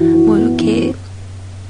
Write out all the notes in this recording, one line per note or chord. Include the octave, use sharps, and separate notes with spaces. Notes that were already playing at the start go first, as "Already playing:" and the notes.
Already playing: E3 F#4
E3
B3
E3